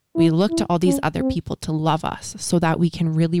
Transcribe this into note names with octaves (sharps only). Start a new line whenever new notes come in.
E4
E4
C#4
C4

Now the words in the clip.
We look to all these other people to love us so that we can really,